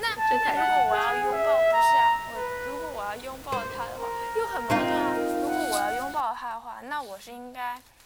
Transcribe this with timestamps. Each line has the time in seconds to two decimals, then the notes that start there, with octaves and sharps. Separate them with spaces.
0.18 A5
0.57 F#5
0.92 G#4
1.33 E5
1.74 A#5
2.35 B4
3.52 C5
3.98 A#4
4.70 C4 D#4 F4
5.48 F#5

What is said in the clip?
那这才那如果我要拥，抱，不是啊，我如果我要拥抱他的话，又很矛盾啊。如果我要拥抱他的话，那我是应该